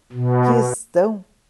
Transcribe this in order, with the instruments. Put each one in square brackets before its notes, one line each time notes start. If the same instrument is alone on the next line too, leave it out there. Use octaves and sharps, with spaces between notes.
[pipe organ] B2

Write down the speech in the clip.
que estão